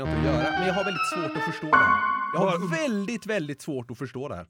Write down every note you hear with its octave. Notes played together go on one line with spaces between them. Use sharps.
D#2
G5
F#4
F6
E6
D#4
A4
C6 C#6 F#6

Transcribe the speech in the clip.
jag inte att göra. Men jag har väldigt svårt att förstå det här. Jag har Var- väldigt, väldigt svårt att förstå det här.